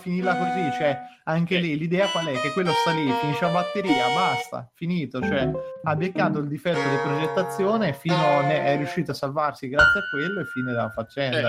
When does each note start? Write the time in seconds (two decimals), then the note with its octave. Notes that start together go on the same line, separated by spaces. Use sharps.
0.19 B3 F#5
1.99 E4 F#6
2.34 D#5
2.65 A#4 G5
3.06 A#3
3.42 D5
3.84 A#4 F#5
5.21 F2 G3 A3 A4 G5 G6
5.39 C#2 D3 D#3 C4 F#4 E5
5.55 C5
5.84 G#2 D#3
5.98 G4
6.15 D#3 G3 A#3 D#4
6.74 C#3 A#4
8.09 F3 F4
9.79 F6 F#6